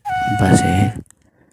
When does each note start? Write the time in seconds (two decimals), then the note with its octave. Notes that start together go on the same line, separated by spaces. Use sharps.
0.05 G#5
0.09 F#5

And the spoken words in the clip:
va a ser